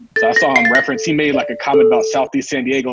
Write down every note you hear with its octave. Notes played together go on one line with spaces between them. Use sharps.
A4 A6
A#6
F5 C7
A6
A#6
A4
D5
A4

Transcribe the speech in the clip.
So I saw him reference. He made like a comment about Southeast San Diego.